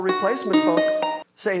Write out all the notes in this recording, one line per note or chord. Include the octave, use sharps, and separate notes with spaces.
F#4
D#4
D#5
A#5